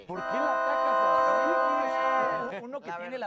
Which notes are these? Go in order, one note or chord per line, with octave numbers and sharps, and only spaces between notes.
C4 E4 C5 D#5 F#6